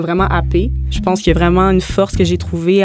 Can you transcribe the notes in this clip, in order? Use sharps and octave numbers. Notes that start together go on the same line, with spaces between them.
C2
G#3
C2 D#3
A#2
E2 G2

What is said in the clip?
vraiment happé. Je pense qu'il y a vraiment une force que j'ai trouvée